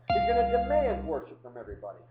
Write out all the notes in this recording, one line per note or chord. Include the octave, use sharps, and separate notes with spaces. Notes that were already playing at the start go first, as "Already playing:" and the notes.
C2 F5